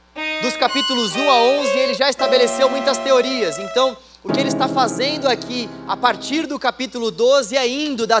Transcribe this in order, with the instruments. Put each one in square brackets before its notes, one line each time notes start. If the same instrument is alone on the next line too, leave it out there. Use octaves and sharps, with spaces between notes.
[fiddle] D#4 D#5
C6 F#6
G4 D#5
C5 C#5
[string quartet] A#3 F4 G4 [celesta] C#5 [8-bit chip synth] E5
[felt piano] C3 D#3 E3 G#3 C4 C#4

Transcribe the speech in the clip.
dos capítulos 1 a 11 ele já estabeleceu muitas teorias. Então, o que ele está fazendo aqui, a partir do capítulo 12, é indo da